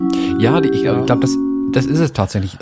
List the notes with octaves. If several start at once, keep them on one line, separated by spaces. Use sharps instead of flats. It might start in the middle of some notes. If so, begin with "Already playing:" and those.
Already playing: F#3 C#4 E4
F#4
G4
A#3 C#4 F#4